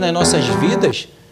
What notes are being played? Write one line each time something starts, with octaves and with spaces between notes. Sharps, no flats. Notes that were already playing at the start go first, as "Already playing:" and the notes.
Already playing: B3
E2
G3